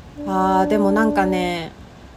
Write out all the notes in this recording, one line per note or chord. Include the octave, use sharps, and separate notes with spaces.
D4